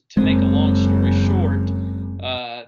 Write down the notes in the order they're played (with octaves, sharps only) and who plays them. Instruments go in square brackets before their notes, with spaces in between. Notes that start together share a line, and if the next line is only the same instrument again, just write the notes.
[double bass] F#1 F#2 [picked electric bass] G#3 C4